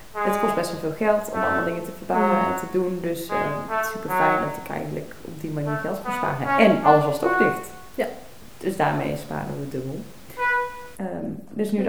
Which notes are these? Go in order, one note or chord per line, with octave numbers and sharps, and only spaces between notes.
G#3
A3
F#3
G#3
A3
F#3
A3
B3
C#4
D4
F#4
B4